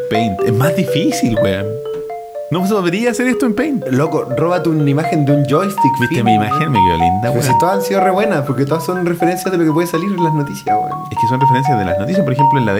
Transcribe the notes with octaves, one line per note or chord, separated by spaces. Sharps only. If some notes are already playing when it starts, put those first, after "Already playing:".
Already playing: B4
F5
G4
D5
B4
F5
D5
A4
A4
F5
D5
F5
C5
G#4
G#4
F5
C5
F5
D5
A#4
A#4
F5
D5
D#6
A#5
G6
F#5
D#6
A#5
F#5
D5
A#5
B4
F#5
D5
E6
B5
G6
F#5
E6
B5
C#6
A#5
F6
F#5
C#6
A#5
A#5
F#5
D5
D5
A#5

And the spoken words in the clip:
Paint. Es más difícil, weón. No debería hacer esto en Paint. Loco, róbate una imagen de un joystick. ¿Viste mi imagen? Me quedó linda, Pero weón. si todas han sido re buenas, porque todas son referencias de lo que puede salir en las noticias, weón. Es que son referencias de las noticias. Por ejemplo, en la de